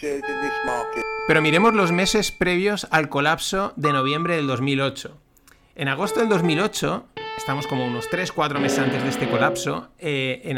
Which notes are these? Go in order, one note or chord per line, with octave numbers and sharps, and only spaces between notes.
A4 G#5
D7
D6
A4
G4
A4
C#3 G3 A3 B3
C3 F4 C#5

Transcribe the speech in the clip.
Pero miremos los meses previos al colapso de noviembre del 2008. En agosto del 2008, estamos como unos 3-4 meses antes de este colapso, eh, en